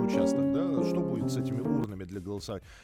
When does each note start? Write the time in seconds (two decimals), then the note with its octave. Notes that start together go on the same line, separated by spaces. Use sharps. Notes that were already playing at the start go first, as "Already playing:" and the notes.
Already playing: G3 A#3
0.13 C#4
0.34 C#3
0.77 F3 G#3
1.21 C3
1.63 D#3 A#3